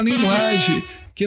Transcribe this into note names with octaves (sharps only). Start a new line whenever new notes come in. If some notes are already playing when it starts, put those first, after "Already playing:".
C#4
C4
G4
A#3
F#4